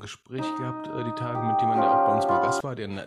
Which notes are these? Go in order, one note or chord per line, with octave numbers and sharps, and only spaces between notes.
D#4 D#5
G4
F3 C#4 F#4 G4
F4 B5